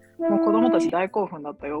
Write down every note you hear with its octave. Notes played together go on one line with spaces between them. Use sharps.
E4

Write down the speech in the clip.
もう子供たち大興奮だったよ。